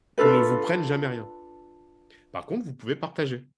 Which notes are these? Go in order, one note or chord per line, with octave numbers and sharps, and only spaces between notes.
D4 F4 A4 B4